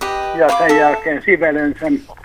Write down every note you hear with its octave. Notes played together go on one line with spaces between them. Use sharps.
G4 B4 D#5
F5 B5 C6 D6
A4 E5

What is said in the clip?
ja sen jälkeen sivelen sen